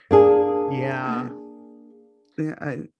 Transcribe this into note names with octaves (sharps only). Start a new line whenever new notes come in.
A#3 D4 G#4